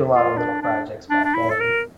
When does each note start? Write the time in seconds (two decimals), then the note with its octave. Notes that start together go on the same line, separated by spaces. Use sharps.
0.12 F4
0.37 D4
0.62 D4
1.10 D4
1.25 D4
1.35 E4
1.50 A4
1.60 A#4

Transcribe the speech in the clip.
a lot of little projects back then.